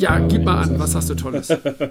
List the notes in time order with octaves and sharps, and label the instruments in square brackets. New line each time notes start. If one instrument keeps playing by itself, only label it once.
[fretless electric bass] E2 C#3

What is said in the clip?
Ja, Aber gib mal an, was hast du Tolles?